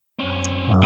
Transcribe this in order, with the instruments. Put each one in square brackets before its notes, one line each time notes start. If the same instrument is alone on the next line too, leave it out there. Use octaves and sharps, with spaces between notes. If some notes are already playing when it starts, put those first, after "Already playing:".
[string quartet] F#2 [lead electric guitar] C4 C#4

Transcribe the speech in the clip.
Aber